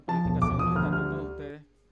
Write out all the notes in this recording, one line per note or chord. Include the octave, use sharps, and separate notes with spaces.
F3 A5
E1
E1 D6
F3 D#6
D2 F6
G3 F6
G3